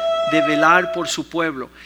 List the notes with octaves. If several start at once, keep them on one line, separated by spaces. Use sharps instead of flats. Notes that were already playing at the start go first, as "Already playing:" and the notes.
Already playing: E5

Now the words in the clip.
de velar por su pueblo.